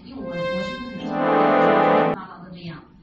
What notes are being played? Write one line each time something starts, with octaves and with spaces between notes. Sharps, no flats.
C5
E3 G#3 A3 B3 C4 D4